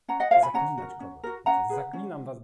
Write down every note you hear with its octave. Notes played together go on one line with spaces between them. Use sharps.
C#4 F#5 A#5
D#5 F#5
F4 A#4 C#5 F5
G#5 B5
C#4 F#5 A#5
F#4 A#4
C#4
F#4 A#4
C#4 F#5 A#5
G#4 B4
C#4